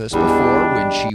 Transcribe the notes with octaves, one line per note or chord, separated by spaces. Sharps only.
E2 G3 G#3 D4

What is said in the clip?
us before when she